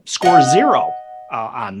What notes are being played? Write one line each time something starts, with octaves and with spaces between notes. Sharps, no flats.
D#5 F#5